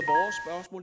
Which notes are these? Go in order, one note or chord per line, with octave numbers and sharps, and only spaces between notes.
A#6
A#5
G#6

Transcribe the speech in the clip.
vores spørgsmål,